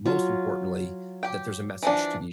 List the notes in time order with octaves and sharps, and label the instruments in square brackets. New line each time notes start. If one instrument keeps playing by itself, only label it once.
[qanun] F#3 F4
[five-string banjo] G4 G5
E3 F3 D4